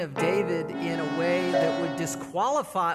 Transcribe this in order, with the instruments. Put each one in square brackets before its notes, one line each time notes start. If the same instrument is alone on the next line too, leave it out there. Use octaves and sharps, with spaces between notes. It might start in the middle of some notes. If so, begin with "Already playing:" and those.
[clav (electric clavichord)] C2 A3 G#4 [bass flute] A#4
[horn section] A2 C3 F#4 [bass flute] C#4
[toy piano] C#5 E5 F5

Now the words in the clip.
of David in a way that would disqualify,